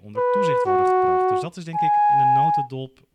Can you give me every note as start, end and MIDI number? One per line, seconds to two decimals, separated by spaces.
0.17 0.64 71
0.66 1.42 66
1.75 2.62 80